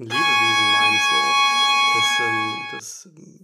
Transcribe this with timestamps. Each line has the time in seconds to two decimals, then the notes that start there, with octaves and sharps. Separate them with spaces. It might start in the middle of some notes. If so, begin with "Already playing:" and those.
0.11 G#5 C#6